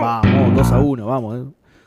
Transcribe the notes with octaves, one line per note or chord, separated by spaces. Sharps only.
G2 B2 F3
A#1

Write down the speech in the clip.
Vamos, 2 a 1, vamos.